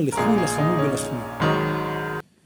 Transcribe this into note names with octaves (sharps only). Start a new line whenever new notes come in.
A#4
A#1 A#2 G#3 G#4
G#4
D#4
C#4
G#1 G#2 D#3 F#3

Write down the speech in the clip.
לכו לחמו בלחמי.